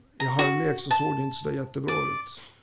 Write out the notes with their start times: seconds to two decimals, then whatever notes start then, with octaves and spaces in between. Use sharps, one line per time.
0.20 A#5
0.39 F#4
0.91 A5
1.88 D5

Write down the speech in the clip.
i halvlek så såg det inte så jättebra ut.